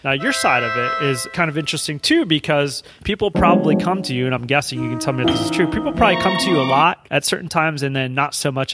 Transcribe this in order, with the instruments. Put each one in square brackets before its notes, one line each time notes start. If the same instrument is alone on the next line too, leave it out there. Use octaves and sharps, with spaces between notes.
[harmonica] C5 E5 E6
[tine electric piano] F3 G3 G#3 B3 D4 C#5
[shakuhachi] D#4
[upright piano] E3 G7 [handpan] C#4 E5 F5
[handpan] F3 A#3 C5 [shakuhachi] E5 [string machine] A#5 C#6
[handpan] C4 [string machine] D6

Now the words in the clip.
Now, your side of it is kind of interesting too because people probably come to you, and I'm guessing you can tell me if this is true. People probably come to you a lot at certain times and then not so much